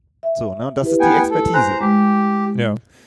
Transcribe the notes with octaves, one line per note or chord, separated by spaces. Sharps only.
E5
E4 G4 B4
A3 B3 G5 G#5
A4
C5 G#5 A#5 F#6
G#3 G4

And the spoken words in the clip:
So, ne, und das ist die Expertise. Ja,